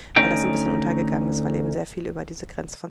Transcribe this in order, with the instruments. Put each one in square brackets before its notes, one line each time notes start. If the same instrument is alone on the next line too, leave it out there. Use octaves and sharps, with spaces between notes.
[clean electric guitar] D2 C#4 D#4 G5